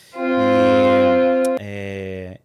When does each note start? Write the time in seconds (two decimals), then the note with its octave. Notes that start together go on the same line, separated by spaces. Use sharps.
0.15 C4 F4